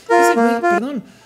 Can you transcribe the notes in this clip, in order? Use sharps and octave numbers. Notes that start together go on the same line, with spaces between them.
F4 A#4
A#3
F4